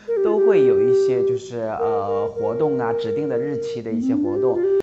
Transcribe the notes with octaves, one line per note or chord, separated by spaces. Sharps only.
A#4
G4
F4
G4
A#4
A#4
A#4
A#3
C4
D4
F4
G4
F4
G4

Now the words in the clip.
都会有一些就是呃活动啊，指定的日期的一些活动。